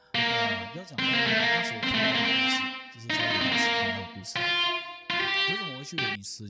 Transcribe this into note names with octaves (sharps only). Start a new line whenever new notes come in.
A#3
C4
A#3
A3
A#3
C4
A3
C4
A#3
C4
D#4
F4
D#4
C4
A#3
F4
F4
G4
G4